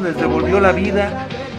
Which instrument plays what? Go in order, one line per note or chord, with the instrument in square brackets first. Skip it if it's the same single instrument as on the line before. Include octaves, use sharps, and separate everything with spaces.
[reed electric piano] E2 A#3 B3 F#4 B4